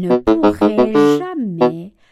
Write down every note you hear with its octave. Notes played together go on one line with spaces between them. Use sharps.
B2
A2
G#2
G#2
B2
D3
B2